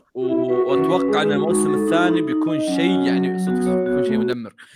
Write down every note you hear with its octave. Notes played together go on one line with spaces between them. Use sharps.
F#4
E4 E5
F#4 B4
C#4 F#4
B4
G#3 G#4
G#4
G#3
F#4
D#4 F#4
A4
D#4 E4
D#4
D#4
D#5
F#3 C#4
F#4
F#3
F#3
B3 F#4
C#5
B3 F#4
A3 F#4